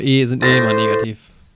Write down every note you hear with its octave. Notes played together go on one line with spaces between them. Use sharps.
A2 C5 A6 A#6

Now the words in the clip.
eh, sind eh immer negativ.